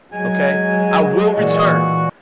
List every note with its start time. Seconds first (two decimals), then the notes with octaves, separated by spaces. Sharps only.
0.12 F#3 G#3 G#5
1.37 A#2 E3 F#4